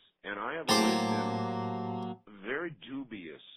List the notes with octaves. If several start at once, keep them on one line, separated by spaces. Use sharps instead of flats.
A2 F#3 A#3 G4 C5 A5 D6